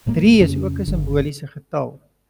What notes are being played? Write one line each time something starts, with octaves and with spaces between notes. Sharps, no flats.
D#1 A2 G#3 A#3
F2 C#3 C#4
G1 D3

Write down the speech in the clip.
3 is ook 'n simboliese getal.